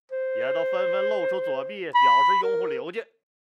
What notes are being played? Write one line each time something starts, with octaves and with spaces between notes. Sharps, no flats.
C5
B5
A#4